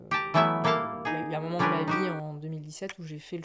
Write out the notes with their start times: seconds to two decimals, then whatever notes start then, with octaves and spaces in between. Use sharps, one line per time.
0.11 G4 G5 A5 A#5
0.34 E3 F#3 A3 B3 E4 E5
0.64 G3 A#3 E4 A4 F5 A5
1.05 D#4 G#4
1.59 D3 G3 C#4 D4 A#4 B4
1.88 D#4 F#4 G4